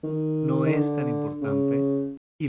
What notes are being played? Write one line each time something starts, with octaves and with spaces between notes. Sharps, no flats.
D#3
D#3
D3
C#3